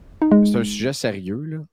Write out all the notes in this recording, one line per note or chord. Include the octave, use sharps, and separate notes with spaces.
D#4
G#3